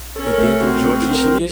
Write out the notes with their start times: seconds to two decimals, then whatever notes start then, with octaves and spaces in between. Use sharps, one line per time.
0.16 C#4 A4
0.27 A#4
0.38 A3 A4
0.60 C4 F#4
1.06 C4
1.18 A#4